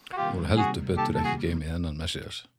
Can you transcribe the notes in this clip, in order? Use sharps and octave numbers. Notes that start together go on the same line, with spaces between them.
F#4
C3 D#3 G3 A#3 F4 G4
F#4 G#4
G4 A4
A4
F#4 G#4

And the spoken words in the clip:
voru heldur betur ekki geimið hennan Messias.